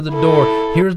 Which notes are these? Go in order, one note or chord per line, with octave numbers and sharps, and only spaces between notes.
E4 A4